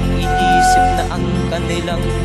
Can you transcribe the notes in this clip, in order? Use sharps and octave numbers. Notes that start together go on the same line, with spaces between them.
F#5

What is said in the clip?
iisip na ang kanilang